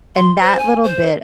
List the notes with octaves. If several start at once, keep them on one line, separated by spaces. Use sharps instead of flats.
C6
C5
G#5
C5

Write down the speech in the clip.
And that little bit